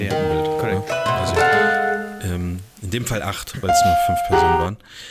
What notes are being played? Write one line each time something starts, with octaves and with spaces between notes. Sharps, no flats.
D#3
B4 E5
B2 C5
A4 F5 F#5
G#3
F5
G4 G#4 F#5 A#5 F#6